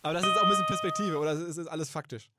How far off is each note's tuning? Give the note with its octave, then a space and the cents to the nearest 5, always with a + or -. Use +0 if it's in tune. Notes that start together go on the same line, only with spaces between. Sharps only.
D#5 +5